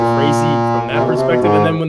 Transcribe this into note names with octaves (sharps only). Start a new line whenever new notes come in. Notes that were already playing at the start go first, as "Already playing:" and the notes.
Already playing: A#2
A#2
C3
B2
C3
B2
G#2